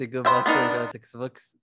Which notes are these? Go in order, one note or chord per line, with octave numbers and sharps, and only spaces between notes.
B3 C5 E5 G5
B3 D4 D#4 A#4